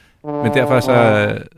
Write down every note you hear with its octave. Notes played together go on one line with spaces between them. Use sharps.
D3
C3